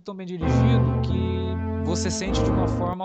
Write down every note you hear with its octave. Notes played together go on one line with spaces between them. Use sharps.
D#2 B2 A3 C4
F2 A3
A#1 D#2 A2 C4